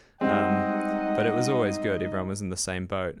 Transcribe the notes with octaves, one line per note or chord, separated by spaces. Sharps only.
G3 G#3 C4 D#4 D#5 F#5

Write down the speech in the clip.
Um, but it was always good. Everyone was in the same boat.